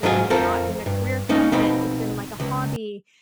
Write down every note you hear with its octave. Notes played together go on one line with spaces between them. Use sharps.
G#2 F#3 G#3 F4 G#4 G#5
F2 C4 F4 A4 A#4
G2
A#3 C#4 D#4
B2 C4 D#4 B5
C#2